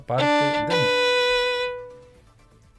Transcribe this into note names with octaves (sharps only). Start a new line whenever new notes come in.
D4
B4